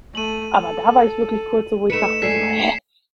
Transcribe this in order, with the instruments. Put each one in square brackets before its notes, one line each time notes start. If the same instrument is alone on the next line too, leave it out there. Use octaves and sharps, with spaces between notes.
[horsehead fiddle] A3 [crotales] D#7 F#7
[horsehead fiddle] A4
[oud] A3 B4 [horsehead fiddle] D#4 [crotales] C#7 E7
[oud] G#2 A3 D4 [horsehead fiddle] G#5 [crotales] B6 C7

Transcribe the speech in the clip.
Aber da war ich wirklich kurz so, wo ich dachte so, hä,